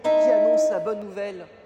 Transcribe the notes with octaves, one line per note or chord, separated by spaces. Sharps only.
A3 D#4 E4 E5